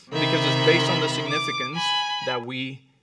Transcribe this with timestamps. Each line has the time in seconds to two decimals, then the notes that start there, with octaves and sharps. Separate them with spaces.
0.12 C3 D#3 E5 B5
1.27 D6
1.73 G#5 B5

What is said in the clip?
Because it's based on the significance that we